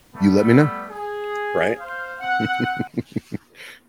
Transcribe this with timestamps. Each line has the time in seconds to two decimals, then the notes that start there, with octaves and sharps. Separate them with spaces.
0.15 G3 A3 B3 A4
0.89 G#4
1.79 C5 F5
2.20 C4 F#5